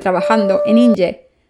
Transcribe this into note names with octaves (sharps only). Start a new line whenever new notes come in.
D5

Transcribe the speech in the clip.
trabajando en Inge,